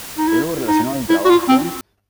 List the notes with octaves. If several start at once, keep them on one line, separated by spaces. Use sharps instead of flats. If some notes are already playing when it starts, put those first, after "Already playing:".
D#4
E4
D#4
E4
F#4
F4
C4